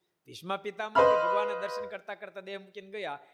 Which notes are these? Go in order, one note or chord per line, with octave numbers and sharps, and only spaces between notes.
B4 C5 D#5 F5 B5 F6